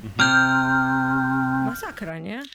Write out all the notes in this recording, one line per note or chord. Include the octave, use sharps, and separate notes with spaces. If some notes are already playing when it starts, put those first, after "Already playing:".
C3 F6 G6